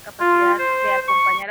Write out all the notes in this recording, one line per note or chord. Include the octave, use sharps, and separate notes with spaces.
F4
C5
C#6